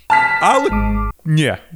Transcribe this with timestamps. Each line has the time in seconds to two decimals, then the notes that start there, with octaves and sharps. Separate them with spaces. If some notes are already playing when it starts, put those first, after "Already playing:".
0.10 A5 F6 B6
0.70 G#1 G#3 D6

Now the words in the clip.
Але ні,